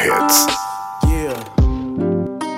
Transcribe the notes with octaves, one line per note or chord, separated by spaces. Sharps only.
G5 A5 B5 D6 E6 F6
G2 F3 A3 D4 E4 F4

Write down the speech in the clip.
Hits. Yeah.